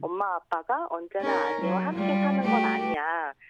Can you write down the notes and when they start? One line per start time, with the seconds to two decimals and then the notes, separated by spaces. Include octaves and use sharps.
1.21 C#4 D#4 A#4
1.61 F#3
1.92 G3 F4
2.43 A3 F#4 G4